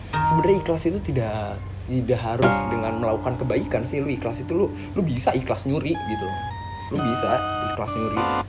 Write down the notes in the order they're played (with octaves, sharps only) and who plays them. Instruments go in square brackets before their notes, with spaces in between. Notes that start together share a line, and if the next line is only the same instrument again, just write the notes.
[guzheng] D#3 A#4
[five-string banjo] F3 C#5 F5 [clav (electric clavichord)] G3 [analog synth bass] D4 [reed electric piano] G#5 A#5 F6
[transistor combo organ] G#5
A#5
D#4 F#5
D4
A3 B3 C4 D4 F#4 F5